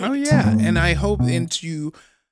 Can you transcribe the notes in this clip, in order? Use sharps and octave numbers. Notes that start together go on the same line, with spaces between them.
C#3 G3 B3
G#2 A3
C#2
B2